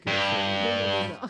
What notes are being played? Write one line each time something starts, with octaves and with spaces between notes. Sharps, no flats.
G2